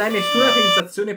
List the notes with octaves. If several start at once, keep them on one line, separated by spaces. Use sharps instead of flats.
D5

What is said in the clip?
hai nessuna Ma- sensazione